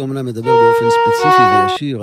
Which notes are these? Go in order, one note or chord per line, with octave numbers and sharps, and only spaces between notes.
A#4
A#4
F#4